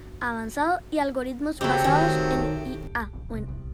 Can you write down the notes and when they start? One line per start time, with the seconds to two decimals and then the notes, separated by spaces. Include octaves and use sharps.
1.61 C#3 F#3 A3 C4 G4
1.84 D#3